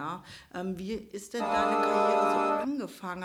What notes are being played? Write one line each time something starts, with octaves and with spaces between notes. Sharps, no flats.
G3 G#3 A#3 D4 D#6 E6